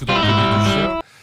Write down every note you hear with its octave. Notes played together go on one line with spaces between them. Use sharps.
G3 F4
E4
G#2 D#4
E4
G3
G#2
G3